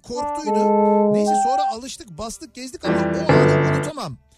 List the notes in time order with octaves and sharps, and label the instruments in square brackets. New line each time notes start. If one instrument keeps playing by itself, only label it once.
[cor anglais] D4
[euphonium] G#3 [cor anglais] A4
[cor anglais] G5
[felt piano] F2 E3 G3
[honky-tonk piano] G1 [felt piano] F#2 F3 B3